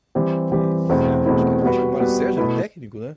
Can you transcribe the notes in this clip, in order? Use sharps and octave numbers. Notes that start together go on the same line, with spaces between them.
E3 G3 C4 G4
E3 G3 C4 G4
E2 B2 A3 C4 E4
E2 B2 A3 C4 E4
G3 B3 F#4 B4
G3 B3 F#4 B4
B2 A3 E4 B4